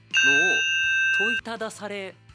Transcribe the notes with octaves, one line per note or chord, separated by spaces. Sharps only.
G6 E7 F7